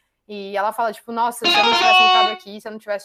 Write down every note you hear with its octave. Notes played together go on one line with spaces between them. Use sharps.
F4
G#4
A#4
F4
F#4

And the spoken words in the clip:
E ela fala, tipo, nossa, se eu não tivesse entrado aqui, se eu não tivesse